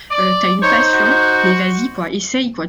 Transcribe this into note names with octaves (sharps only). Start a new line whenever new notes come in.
D5
D#4 C5 C#5
F#4